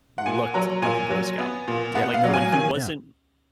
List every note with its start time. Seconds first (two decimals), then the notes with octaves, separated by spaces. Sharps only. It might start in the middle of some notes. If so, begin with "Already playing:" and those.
0.18 F#5
0.26 A#2 G#5
0.54 F#3 A#5
0.82 A#2 G#5
1.11 F#3
1.39 B3
1.68 A#2
1.95 B3 F#5
2.14 F5
2.24 F#3
2.34 G#5
2.52 D#3 G#5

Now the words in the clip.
looked like a Boy Scout. Yeah, like no, when he- he wasn't yeah.